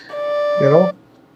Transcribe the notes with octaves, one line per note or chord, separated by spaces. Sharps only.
D5